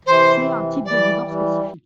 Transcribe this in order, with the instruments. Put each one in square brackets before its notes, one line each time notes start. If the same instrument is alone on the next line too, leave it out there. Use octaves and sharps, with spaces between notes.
[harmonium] C3 E3 [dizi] C5
[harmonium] E3 G3 [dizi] D5
[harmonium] E3 G3